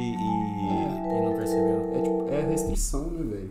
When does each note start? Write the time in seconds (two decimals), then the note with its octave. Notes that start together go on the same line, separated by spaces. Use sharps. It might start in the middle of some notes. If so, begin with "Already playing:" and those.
Already playing: F#3 A5
0.13 F#3 A5
0.28 G#5
0.41 F#3
0.69 E4 G5
0.90 E5
0.97 F#3
1.04 B4
1.10 A#4
1.25 E4
1.31 A4
1.51 F#3 A#4